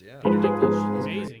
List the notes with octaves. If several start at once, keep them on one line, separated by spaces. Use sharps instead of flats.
G#2 F3 G#3 B4
G#4
G#2 F3 G#3 G#4
G#3